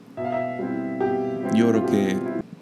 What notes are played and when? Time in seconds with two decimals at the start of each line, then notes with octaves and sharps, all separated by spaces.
0.17 B2 E5
0.24 F5
0.32 E5
0.59 G3 C4 E4
1.00 B2 G4
1.42 G3 C4 E4
1.73 F4
1.84 B2 G4
2.26 E4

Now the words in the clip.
Yo que